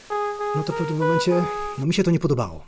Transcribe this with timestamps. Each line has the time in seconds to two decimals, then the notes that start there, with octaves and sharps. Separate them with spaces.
0.10 G#4
0.40 G#4
0.70 A#4
1.01 B4
1.31 G#4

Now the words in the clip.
no to w pewnym momencie, no mi się to nie podobało.